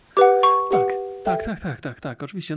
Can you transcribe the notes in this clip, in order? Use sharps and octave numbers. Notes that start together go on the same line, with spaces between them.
G4 B4 F#5 D6
C#6
G4 B4 F#5
A4 E5 G5